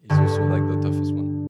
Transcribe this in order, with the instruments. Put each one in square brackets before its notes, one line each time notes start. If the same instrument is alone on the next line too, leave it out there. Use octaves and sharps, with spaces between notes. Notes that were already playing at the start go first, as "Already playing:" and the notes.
[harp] G2 D3